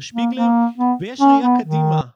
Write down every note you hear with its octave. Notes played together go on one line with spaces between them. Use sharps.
A#3
A#3
B3
C#4
B3
D#3